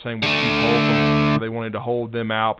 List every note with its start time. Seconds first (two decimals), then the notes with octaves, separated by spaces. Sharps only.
0.23 D3 A3